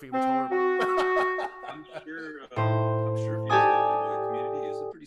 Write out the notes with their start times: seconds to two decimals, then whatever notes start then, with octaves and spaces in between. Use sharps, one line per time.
0.13 C4
0.52 F#4
2.56 A2 C5
3.49 G4 A4 D5 G#5 D#6